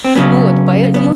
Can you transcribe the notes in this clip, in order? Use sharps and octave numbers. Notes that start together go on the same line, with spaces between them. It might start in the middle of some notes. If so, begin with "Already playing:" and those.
C4
C#3 F#3 B3 C#4
B3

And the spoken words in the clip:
Вот, поэтому...